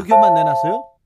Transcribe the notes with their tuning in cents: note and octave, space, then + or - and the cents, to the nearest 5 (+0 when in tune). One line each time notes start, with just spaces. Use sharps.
C5 +40 E5 +45 A5 +0